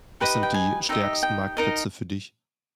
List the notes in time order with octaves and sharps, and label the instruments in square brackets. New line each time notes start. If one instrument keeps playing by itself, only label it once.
[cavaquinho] D#4 G4 B4 D#5 B5
G5
G#5
D#4 G4 B4 D#5 E5
G5
D#4 A#4 D#5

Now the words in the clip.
was sind die stärksten Marktplätze für dich?